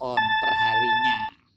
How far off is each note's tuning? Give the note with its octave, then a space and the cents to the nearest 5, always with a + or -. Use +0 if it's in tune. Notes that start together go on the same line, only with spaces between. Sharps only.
A5 -5